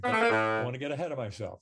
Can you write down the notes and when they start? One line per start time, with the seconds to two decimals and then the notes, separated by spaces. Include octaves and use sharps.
0.04 B3
0.12 A3
0.21 A#3
0.30 A2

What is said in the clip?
But don't want to get ahead of myself.